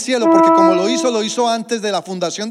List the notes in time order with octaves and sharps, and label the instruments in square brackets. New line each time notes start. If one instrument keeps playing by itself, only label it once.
[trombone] E4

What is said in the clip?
cielo, porque como lo hizo, lo hizo antes de la fundación